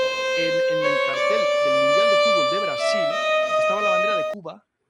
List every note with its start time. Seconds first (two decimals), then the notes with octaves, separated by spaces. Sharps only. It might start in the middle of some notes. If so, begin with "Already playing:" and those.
Already playing: C5
0.82 C#5
1.15 D5
2.79 E5
3.12 D#5
3.44 D#5
3.78 D#5